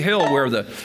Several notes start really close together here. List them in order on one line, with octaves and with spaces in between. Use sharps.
A5 E5 A#5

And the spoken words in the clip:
hill where the